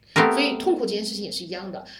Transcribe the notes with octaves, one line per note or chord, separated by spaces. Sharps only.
A3 B3 C4 G4 A#4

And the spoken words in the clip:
所以痛苦这件事情也是一样的。